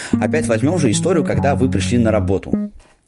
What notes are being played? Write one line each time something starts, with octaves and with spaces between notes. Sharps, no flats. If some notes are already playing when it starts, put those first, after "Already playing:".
G#2 A#3
F#3
E3
F#3
F#2 C#3 F#3
G#3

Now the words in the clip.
опять возьмем же историю, когда вы пришли на работу.